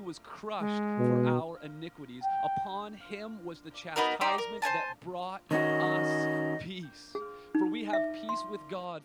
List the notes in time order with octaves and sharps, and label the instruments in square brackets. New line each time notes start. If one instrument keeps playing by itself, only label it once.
[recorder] G#3
[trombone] B2
[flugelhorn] G5
[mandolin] B3 D#4 F#4 A#4
D#4 G4 C5 D5
A#4
C5 C#5 G#5 A5
[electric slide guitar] D#3 C#4 F#4 [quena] D#5
[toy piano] G#4
D#4
E5
C6